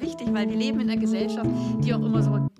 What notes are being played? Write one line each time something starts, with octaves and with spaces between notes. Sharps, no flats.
E4
A3
A3
A3
A3
G#4
B2 E4
A3
D3
A3
C#3 E4